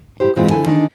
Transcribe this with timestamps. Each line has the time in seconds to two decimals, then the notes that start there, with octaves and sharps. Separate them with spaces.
0.20 E4 G4 C5
0.36 F#2 A#2 E3 G#3 C4 F4
0.51 D3 F3 E4 A4 G#5
0.66 D#3 D4 D#4